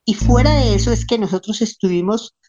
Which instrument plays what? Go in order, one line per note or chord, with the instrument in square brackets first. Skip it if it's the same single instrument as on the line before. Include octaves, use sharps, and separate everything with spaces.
[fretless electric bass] A1